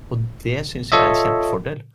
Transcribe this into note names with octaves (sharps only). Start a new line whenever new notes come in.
F4 A4 C#5 D#5 E5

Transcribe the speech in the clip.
Og det syns jeg er en kjempefordel.